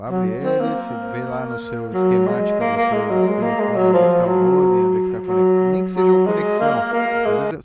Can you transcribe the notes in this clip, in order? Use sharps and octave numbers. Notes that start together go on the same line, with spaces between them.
F#3
C4
A#3
F#3
G#3
A#3
A#3
G#3
F#3
G#3
A#3
G#3
F#3
F3
F#3
F#3
F#3
G#3
A#3
A#3
G#3